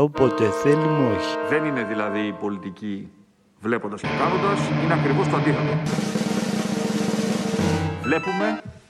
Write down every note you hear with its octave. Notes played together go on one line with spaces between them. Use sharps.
A3 D#4 A#4 C5
D#2 D3
F#2 D#3 E3
E6
G5 B5
D#4 F5